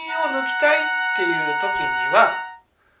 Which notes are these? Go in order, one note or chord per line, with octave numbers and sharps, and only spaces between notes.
F#5 A#5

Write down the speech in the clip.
みを抜きたいっていう時には